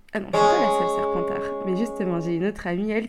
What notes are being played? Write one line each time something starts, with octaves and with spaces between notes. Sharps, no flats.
G#3 C#4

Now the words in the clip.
Ah non, je suis pas la seule serpentard, mais justement j'ai une autre amie, elle,